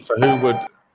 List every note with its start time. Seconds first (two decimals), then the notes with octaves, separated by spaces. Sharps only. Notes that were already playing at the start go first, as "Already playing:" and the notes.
0.22 G5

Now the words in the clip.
So who would